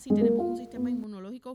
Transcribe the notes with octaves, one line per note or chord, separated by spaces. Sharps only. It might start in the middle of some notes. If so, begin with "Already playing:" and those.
G#3
A#3
F4
B3